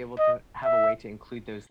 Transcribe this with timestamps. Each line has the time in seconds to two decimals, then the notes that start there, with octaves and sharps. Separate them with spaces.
0.19 D#5
0.64 E5